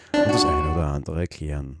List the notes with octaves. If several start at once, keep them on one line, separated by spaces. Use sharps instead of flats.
D4
F#4